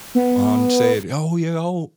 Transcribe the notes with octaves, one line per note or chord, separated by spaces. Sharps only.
B3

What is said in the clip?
Og hann segir, já ég á